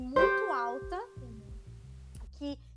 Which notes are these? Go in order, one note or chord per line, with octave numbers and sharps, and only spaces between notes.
G4 C5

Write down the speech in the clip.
muito alta que